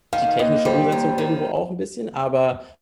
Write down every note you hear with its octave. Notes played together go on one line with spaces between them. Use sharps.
D#3 F5
D#2 D#5
G3 C5
D#2
D#3